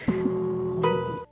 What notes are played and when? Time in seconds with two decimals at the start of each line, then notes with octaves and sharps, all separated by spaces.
0.07 E1 F3 G#3 F#4
0.83 A#4 B4 B5 D#6